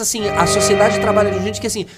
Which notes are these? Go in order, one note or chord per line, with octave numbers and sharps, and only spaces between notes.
D2 G2 G4 D#5